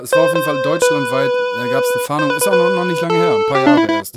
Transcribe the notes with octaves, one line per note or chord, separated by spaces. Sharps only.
C5
C5
B4
C5
B4
B4
B4
A4
G4
D4
E4
E4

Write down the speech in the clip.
Es war auf jeden Fall deutschlandweit, äh, gab es eine Fahndung. Ist auch noch, noch nicht lange her, ein paar Jahre erst.